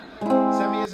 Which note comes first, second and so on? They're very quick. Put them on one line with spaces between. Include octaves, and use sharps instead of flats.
G#3 E4 C4